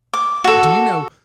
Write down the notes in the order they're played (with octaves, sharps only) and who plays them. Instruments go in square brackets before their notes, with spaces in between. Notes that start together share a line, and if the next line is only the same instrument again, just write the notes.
[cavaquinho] D6
F#4 A4